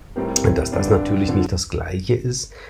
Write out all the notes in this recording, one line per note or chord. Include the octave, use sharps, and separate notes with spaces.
A2 G3 C4 G4 A#4
G2 D3 G3 D4 G4
D3 F3